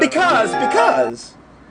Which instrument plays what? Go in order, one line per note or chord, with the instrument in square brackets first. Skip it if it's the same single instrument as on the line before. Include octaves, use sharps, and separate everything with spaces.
[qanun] C4
F4 A#4 D5
[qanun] G4 [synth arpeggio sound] G#5
[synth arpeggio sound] E5 A5 E6